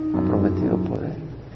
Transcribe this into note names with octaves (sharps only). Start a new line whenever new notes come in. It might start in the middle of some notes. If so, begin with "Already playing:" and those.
Already playing: D#4
F#2
F#2
F#2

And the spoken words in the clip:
Ha prometido poder.